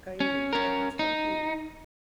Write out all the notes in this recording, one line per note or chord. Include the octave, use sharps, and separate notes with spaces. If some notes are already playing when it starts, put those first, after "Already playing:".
C#4
C#4 A#4
D#4